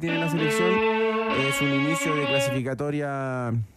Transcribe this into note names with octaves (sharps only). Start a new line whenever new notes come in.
D4
A3
C#4
C#4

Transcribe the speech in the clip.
tiene la selección. Es un inicio de clasificatoria